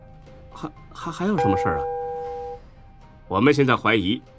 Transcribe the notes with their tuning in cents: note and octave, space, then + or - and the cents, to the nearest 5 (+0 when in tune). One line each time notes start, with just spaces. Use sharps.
B4 -30 G5 +35